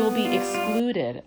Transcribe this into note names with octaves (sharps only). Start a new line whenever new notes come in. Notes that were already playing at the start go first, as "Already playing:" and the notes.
Already playing: B3
G3 F4
F4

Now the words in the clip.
will be excluded